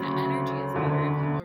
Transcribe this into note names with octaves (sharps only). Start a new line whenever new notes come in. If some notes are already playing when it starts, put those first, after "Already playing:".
Already playing: D2 C#3 F#3
E1 D2 D3